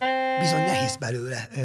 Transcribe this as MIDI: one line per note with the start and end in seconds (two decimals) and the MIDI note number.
0.01 0.92 60